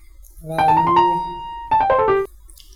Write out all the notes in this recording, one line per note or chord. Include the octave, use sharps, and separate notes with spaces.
G5
A5
A#5
C6
A#5
A5
G5
C5
A4
G4